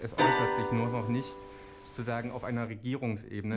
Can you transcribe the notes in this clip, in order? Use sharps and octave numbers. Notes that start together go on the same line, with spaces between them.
B3 D4 G4 B4 D#5 A#5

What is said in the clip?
Es äußert sich nur noch nicht sozusagen auf einer Regierungsebene.